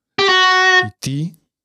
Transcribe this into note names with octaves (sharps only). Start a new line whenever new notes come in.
G4
F#4